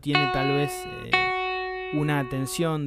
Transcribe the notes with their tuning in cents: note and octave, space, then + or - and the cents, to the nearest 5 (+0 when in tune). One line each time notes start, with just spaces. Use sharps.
F#4 -15
F#4 +5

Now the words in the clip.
tiene tal vez eh, una atención